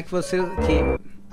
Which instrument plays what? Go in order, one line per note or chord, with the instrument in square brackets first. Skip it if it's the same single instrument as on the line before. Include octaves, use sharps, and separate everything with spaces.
[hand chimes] C#5
A#5
[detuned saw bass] D2 [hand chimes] A#4 B4
[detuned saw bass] C2 [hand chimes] G4 A#4 D7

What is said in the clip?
Que você que